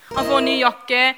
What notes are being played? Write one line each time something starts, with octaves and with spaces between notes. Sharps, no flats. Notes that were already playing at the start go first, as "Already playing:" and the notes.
E4 A#4 C5 D#5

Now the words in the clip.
Han får en ny jakke,